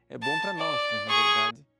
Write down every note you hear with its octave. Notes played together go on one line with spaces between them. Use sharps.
A5
D5
G#4 C#6